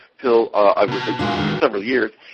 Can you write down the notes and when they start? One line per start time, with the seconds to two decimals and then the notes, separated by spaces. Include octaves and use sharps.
0.88 B2 A5
1.19 A#2 G#3 D4 F#4 G#4 F5
1.37 D2 D#3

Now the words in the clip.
till uh, I w- for several years.